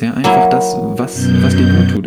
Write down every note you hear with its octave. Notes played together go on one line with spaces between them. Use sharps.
F#3 A#3 E4
F#2 B2 G6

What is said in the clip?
Ja, einfach das, was, was dir gut tut.